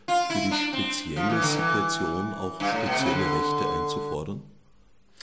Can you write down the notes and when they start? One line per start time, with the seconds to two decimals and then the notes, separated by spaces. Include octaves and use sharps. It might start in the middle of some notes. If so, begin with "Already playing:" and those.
0.08 F4
0.30 E4
0.51 D4
0.73 C4
1.16 F3
1.30 E3
1.42 D3
1.56 E3
2.60 G2
2.72 A2
2.86 B2
2.98 C3
3.11 D3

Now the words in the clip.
für die spezielle Situation auch spezielle Rechte einzufordern?